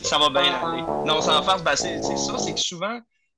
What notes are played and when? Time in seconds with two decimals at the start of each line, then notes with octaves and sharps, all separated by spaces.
0.05 C5
0.36 F3
0.62 E3
0.88 D2
1.20 B1
1.48 B4
1.80 A1
2.04 C#2
2.37 G#1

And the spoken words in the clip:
ça. va bien aller. Non, sans farce, ben c'est ça, c'est que souvent,